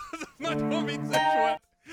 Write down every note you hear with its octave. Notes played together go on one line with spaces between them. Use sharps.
D3 A3
D#4 G5 A#5